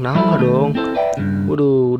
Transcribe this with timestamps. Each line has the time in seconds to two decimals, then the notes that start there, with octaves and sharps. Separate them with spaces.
0.15 G3 E4 F4 A4 C5
0.37 D#3 A3
0.75 C4 E4 A4 C5
0.95 B4 D5 E5 G5
1.17 G2 C#3